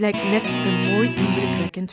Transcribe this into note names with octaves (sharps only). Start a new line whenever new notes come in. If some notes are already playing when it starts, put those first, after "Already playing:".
A3 E4 B4
B2 F#3 A#4 D#5
E4
F#2 B2 C4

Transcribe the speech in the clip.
lijkt net een mooi indrukwekkend